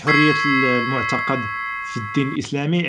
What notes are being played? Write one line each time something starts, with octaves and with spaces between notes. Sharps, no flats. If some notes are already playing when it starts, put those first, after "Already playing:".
C#6 E6 G#6 B6 C7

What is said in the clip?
حرية المعتقد في الدين الإسلامي.